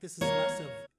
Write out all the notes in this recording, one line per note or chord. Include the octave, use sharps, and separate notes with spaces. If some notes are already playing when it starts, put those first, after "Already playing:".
A#3 A#4 C#5